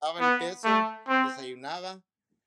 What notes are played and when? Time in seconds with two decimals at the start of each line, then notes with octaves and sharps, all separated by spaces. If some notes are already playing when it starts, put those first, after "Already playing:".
0.20 B3
0.64 A3
1.08 C4